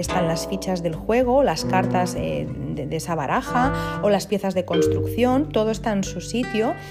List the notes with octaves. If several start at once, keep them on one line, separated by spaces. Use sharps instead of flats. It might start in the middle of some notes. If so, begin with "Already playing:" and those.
E3 F#3 G#3 B3 C#4 D4
B2 F3 G3 B3
E3 D4
D#4 G4 A#4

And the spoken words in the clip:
están las fichas del juego, las cartas eh, de, de esa baraja o las piezas de construcción, todo está en su sitio.